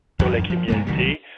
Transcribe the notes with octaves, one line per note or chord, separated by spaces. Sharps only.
E2 G2 F3
F3
G2 G#3 A#3
C2 D#3 F#3 G3